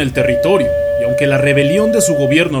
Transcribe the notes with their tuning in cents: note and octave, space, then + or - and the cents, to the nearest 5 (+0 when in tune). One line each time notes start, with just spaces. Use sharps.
D5 -30